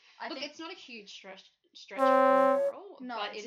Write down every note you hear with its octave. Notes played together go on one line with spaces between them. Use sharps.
C4 C#5